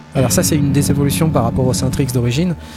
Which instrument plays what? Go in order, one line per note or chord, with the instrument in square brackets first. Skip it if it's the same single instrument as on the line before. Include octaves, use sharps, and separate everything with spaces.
[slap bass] D#1 F#2 A2 F3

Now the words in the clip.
Alors ça, c'est une des évolutions par rapport au Syntrix d'origine,